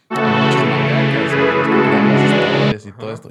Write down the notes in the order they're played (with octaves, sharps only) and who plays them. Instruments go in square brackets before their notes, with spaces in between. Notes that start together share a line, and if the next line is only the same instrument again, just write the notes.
[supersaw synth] C#3 E3 A3 F#4 A4
G#4 B4
C#3 E3 G#3 F#4 A4
D4 F#4